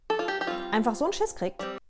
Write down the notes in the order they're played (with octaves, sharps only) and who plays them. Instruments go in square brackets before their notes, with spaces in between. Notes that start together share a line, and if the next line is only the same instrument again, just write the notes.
[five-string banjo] A4
F4
G4
G4
G3 C4 F4
G3 C4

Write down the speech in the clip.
einfach so einen Schiss kriegt.